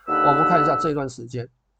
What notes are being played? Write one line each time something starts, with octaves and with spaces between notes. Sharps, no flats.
D#2 D3 B4 E6